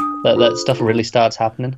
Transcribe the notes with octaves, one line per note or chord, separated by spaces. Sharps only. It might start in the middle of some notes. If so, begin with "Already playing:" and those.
Already playing: D4 D#6
F4 A4 C5
E4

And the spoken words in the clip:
that that stuff really starts happening.